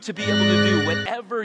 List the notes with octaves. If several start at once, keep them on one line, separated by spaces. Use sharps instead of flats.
F2 G#2 D5 F#6 A#6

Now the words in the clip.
to be able to do whatever